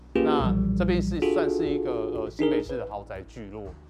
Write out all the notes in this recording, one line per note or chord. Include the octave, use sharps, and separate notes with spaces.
A#3 C#4 F4 G4 G#4 B4
B1 A#2 E3 F3 G3
D4 F4 F#4 G#4 A4
D4 D#4 G#4 A#4
B4